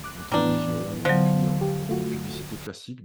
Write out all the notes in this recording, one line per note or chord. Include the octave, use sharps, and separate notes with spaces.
D6 F#6
A2 E3 G3 B3 D4 A#5
D3 F3 F#3
G4
A3 F4 F#4